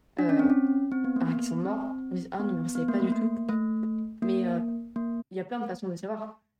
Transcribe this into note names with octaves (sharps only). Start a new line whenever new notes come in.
D4
C#4
C4
C#4
C4
B3
A#3
B3
C4
B3
B3
A#3
A3
A#3
A3
A#3
A#3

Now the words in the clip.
euh, qui sont morts, on dit ah non, mais on savait pas du tout. Mais il y a plein de façons de savoir.